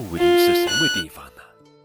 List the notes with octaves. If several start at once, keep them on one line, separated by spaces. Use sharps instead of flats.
F4
F#6